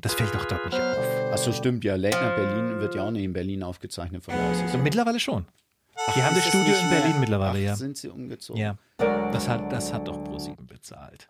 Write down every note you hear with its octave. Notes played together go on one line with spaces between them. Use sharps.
F4 G#4 B4
F#3 B3 C5 F6
B2 D3 G3
F3
D2 F3 B3 G#4 F#5
A4 F#5
D2 D3 F#3 G#3 A#4 D5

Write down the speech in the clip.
Das fällt doch dort nicht auf. Ach so, stimmt ja. Late Night Berlin wird ja auch nicht in Berlin aufgezeichnet, von daher ist es. Mittlerweile schon. Ach, die haben das Studio in Berlin mehr? mittlerweile, Ach, ja. Sind sie umgezogen? Ja. Das hat, das hat doch Pro7 bezahlt.